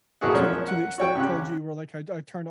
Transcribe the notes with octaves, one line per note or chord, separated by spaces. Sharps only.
B1 A#3 E4 F#4 G#4 F#5
F3 A#3 C#4 C#5
F#5
F#4 C#5 G5
C#2 C#4 G4 F#6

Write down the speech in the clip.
to the, to the extent of Call of Duty where like I, I turned it